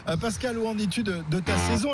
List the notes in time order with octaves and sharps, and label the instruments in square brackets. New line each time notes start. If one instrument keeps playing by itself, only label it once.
[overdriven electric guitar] F2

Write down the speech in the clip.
Pascal, où en es-tu de, de, ta saison?